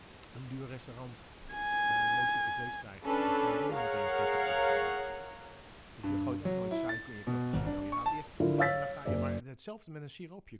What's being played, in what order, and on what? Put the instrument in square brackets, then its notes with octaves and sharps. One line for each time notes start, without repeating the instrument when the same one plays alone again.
[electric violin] G#5
[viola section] C#4 D4 A4 B4
G#4 A#4 C#5 F5 F#5
[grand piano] G2
F#3
E4
A6
B2
G#1
D4
C#6
A5
[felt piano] D3 E4 F4 A#4
C#5 F5 E6 A6 B6
F#1 D5